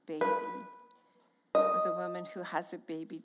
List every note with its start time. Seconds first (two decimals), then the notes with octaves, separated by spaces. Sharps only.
0.21 B4
1.55 D#5